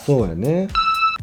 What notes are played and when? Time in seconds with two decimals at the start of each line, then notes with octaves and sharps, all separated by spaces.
0.75 E6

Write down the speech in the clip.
そうやね。